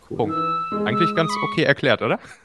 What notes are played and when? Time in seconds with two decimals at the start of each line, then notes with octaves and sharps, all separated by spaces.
0.24 D#3
0.29 E3 E6
0.72 G#3
0.92 E6
1.15 D#6
1.29 B5
1.36 C#6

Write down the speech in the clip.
Cool. Punkt. Eigentlich ganz okay erklärt, oder?